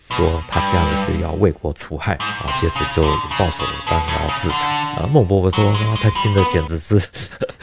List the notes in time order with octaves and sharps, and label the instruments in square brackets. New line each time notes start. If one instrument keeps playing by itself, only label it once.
[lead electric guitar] B2
G2
G#2
C3
C#3
D3
C#3
C#3
B2
A2
C#3
D3
F#3
G#3
G#3
G3
B3